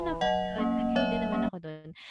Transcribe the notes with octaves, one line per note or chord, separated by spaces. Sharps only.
F#3 D#5 F#5
A#3 C#4
F#3 C#5 E5
A#3 C#4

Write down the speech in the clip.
naman yun. Agree din naman ako doon.